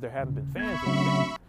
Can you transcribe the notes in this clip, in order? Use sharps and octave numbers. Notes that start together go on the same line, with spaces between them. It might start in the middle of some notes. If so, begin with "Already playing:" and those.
D#2 A2 C#3
B3 E5 B5 C#6 G#6
C#3 F#3 A3 C4 D4